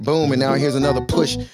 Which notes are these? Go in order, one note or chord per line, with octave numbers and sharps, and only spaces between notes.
A2 D3 A3
F3 A3 A#3 F4
D5
D2 B2 F#4 F#5 A5 A#6
A3 A#3 C4 E4 A#4 B4
A1 B3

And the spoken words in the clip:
Boom, and now here's another push